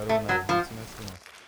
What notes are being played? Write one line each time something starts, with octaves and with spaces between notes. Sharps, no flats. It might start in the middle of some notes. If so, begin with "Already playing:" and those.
A3
F#3
F3